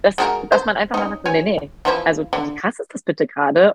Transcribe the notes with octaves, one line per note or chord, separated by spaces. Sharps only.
G#3 F#4 A#4
C5
C#4 D#4
C#5 G#5
E3 F3 E4
D3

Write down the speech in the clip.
dass, dass man einfach mal sagt, so, nee, nee, also wie krass ist das bitte gerade?